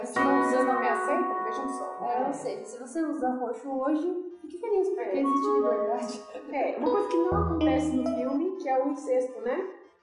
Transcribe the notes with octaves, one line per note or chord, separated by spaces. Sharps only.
F#4 B4 D#5
F#4
C#6
G#4
D#5
B4
E2
D#4
E5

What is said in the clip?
É, Se tipo, não vocês não me aceitam? Vejam só. É, ou seja, se você usa roxo hoje, fique feliz, porque É. existe liberdade. É, uma coisa que não acontece no filme, que é o incesto, né?